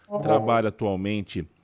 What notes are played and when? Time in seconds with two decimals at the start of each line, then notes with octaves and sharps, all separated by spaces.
0.10 G#3
0.16 D3
0.21 A2